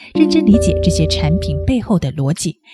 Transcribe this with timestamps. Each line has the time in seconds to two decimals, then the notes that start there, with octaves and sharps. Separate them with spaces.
0.15 G3 D4 F4
0.50 A1 E2 G4 D5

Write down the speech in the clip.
认真理解这些产品背后的逻辑，